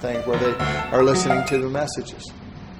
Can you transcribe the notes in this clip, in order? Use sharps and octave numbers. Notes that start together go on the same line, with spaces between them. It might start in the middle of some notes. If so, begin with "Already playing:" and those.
D5
F1
E6
D2
A5
D#6
F#3
F5
D#7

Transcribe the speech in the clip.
things where they are listening to the messages.